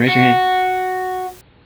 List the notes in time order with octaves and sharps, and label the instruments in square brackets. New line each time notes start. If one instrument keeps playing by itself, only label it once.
[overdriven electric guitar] F#4